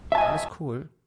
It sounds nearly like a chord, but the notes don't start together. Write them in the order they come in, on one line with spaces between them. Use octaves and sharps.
E5 A5 G#5 D#5